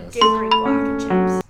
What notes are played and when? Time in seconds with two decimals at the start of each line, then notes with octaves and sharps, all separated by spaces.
0.21 A3 C6
0.51 B5
0.65 C#4
1.10 F#3